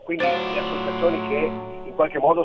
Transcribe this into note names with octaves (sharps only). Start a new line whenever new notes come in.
A2 F#3 D4 F4 C5 F5